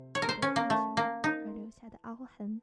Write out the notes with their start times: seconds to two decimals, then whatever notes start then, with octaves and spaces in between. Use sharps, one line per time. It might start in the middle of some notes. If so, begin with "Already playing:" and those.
Already playing: C3
0.15 C#5
0.22 A#4
0.29 C5
0.42 C#4
0.56 A#3
0.70 A3
0.97 A#3
1.24 D#4